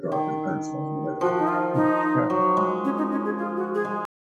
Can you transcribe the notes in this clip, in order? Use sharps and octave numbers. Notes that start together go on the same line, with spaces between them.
D#3
F3 F#4
D#4
F4
D#4
F#3
G#3
C#4
D#4
C#4
G#4
F4
F#4
G#4
G#3